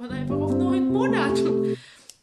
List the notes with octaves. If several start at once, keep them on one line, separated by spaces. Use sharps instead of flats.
G1
G2
C4
C4
C3
A3
C3
A3